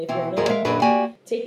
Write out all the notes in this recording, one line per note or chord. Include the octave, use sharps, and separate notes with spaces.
B2 E3 C4
D2 G#2 F3 G#4 A#4 C5
G#3 A#4 E5 F5
F#2 A#2 D4 F#4 G#4 B4
A#3 F#4 G4 D5 G5 G#5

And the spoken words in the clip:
if you're not, then take